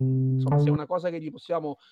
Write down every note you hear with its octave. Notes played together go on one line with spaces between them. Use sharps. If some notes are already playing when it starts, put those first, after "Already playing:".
Already playing: C3
D3